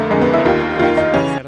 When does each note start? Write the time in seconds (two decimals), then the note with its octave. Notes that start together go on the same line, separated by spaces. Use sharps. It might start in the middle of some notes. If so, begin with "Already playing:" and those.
Already playing: F2 D3 A3 A#3
0.10 F2 D3 G#3
0.22 B3
0.34 E4
0.45 D#2 D#3 F4
0.79 D#2 D#3 F4
0.97 D#4
1.14 C#3 E3 C#4